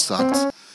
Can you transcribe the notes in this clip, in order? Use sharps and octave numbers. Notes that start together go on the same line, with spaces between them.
C4
C#4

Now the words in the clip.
sagt,